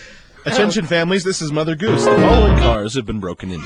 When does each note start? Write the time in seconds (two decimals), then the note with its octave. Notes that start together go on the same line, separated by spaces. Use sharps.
1.87 A#2 C#3
2.03 G#4 C5
2.17 D#3 F#3 D#4
2.30 B1 F#2 F5 A5
2.47 D2 A2 C3
2.61 F4 E5 F#5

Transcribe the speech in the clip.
Attention, families. This is Mother Goose. The following cars have been broken into.